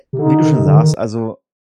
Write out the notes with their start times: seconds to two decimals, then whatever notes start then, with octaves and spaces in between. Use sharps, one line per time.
0.13 C3
0.19 D3 D#4
0.42 D#3
0.55 C3
0.66 D3
0.76 D#3